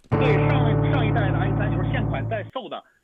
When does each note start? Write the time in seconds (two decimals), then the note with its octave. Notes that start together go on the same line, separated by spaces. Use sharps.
0.12 A1 A2 D3